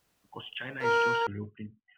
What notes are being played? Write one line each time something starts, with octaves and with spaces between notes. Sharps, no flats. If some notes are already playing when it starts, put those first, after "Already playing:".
A#4